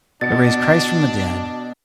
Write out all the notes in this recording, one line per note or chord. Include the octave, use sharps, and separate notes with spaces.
B2 D4 A6 C#7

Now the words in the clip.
that raised Christ from the dead.